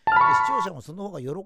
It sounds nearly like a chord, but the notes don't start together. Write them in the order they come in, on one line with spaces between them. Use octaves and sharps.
A5 F6 B5 C#6